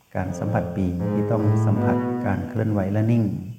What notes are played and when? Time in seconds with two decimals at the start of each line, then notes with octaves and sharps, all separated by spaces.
0.24 F2
0.99 G#2
1.37 A2
1.74 B2